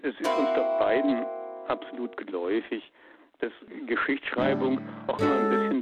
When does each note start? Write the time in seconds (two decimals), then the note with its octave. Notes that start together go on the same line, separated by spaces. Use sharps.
0.24 A#3 C4 E4 F#4
4.38 A2 D3 G3
5.19 G#3 C#4 F#4 A4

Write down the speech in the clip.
es ist uns doch beiden absolut geläufig, dass Geschichtsschreibung auch immer ein bisschen